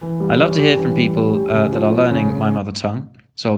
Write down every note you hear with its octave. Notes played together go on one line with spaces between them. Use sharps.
E3
G3
C#4
G4
E3
G3
C#4
G4
C#3
F3
C#4
C#3
C#3